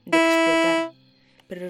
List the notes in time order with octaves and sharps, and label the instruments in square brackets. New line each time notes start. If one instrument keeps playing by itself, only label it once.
[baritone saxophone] E4